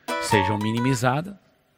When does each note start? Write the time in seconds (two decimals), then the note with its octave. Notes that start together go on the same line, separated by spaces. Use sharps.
0.08 E4 B4 D5 E5
0.29 C#5 A5 A#5 D6
0.61 B5
0.77 B4